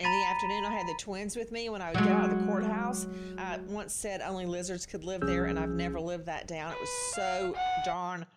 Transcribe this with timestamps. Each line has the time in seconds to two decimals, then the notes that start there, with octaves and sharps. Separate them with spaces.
0.03 A#5 B5 A6 B6 D#7
1.94 F#3 G#3
5.22 C2 F3 C#4 G#4 E6 G6
6.70 B4
7.16 F5
7.55 F#5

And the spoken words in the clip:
in the afternoon. I had the twins with me when I would get out of the courthouse. I once said only lizards could live there, and I've never lived that down. It was so darn